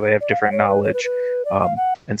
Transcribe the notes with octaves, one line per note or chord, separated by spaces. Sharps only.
D5
F5
F#5
C#5
B4
C#5
B4
B4
D5
F5
F#5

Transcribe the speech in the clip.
they have different knowledge um, and